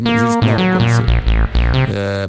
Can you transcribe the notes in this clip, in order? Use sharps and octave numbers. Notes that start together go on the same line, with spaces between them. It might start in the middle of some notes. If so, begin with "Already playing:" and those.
A#3
A2
F#3
A#2
A#1
A1
A#1
C3